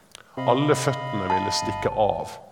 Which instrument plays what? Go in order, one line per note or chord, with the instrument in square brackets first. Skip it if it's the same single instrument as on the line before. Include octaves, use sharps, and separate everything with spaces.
[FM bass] C3 [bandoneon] D#5 F5 B5
[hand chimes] A5
[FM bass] G1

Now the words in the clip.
Alle føttene ville stikke av